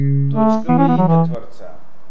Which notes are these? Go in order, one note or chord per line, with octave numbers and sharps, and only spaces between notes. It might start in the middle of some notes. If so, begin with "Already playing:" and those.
Already playing: C#3
A3
E3 B3
C#4
B3
F#3
E3